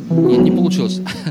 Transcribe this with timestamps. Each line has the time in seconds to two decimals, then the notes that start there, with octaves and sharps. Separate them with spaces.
0.10 E3
0.18 E4
0.25 F#4
0.32 B3
0.39 F#3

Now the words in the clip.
не, не Мгм. получилось.